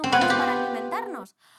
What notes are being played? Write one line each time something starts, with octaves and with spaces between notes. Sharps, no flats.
C4
B3
F4
G4